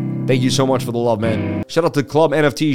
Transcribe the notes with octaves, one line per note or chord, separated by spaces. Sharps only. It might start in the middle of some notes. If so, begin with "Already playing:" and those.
Already playing: C3 E3 G3 A#3 D4
G2 E3 G3 B3 D#4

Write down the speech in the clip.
Thank you so much for the love, man. Shout out to Club NFT.